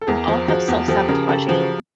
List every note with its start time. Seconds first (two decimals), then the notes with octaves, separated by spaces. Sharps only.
0.01 A4
0.07 E2 G#4 A#4
0.28 F3
0.48 F3 F#4 G#4
0.68 E2
0.88 F3 G4 A4
1.08 C#3 G#4 A#4
1.28 C#3 G4 A4
1.48 F3 F#4 G#4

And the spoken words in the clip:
we all have self sabotaging